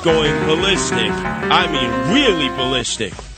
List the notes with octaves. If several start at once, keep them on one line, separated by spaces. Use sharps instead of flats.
D2
D#3
F#3
F#3
C3
F#3
F#3
D2
G3
F4
C4
C4
F4
C4
F4
F4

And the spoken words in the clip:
going ballistic. I mean, really ballistic.